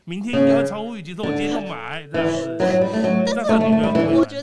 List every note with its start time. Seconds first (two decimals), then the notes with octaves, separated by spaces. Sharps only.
0.33 C#3
1.23 D3
2.14 E3
2.60 F#3
2.70 F#3
2.81 G3
2.93 A3
3.04 F#3
3.49 A3
3.61 A3
3.72 A3
3.83 G3
3.95 E3